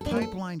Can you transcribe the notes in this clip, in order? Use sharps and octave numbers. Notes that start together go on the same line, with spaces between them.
A4
D4
A#3
C#5
A4